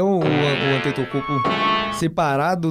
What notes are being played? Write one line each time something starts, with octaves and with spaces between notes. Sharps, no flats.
F2 B2 F#3
A4 G#6
C#6
F#2 A#2 D3 G#3 A3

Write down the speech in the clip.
o, o Antetokounmpo separado,